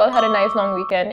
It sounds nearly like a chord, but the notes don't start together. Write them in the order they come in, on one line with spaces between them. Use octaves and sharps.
D6 E6 C#6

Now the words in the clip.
all had a nice long weekend.